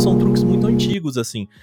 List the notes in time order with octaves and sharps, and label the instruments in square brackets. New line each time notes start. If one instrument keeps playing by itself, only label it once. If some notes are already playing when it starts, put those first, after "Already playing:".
Already playing: [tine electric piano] C3 G3 A#3 F4 G#4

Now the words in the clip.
são truques muito antigos, assim.